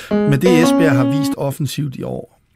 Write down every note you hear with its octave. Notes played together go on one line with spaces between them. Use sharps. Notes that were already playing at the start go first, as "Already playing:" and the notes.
G#3
B3
C#4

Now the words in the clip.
med det Esbjerg har vist offensivt i år,